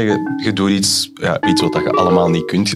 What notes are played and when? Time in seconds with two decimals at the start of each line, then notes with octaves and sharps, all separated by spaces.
0.10 D#4
0.26 C#4
1.43 D#4
1.60 F#4
1.76 F#4
1.94 G#4
2.10 A#4
2.26 F#4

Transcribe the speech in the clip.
Je, je doet iets, ja, iets wat dat je allemaal niet kunt.